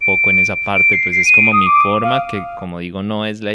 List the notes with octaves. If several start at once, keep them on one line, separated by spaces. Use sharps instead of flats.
D7
D7
C7
C7
D#7
D7
D#6
D6
F5